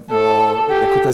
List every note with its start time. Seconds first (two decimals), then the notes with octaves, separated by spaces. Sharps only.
0.11 A4
0.70 G4